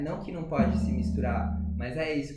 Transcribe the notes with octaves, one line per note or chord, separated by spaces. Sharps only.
D#2 F#3 G#3 A3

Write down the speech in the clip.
Não que não pode se misturar, mas é isso.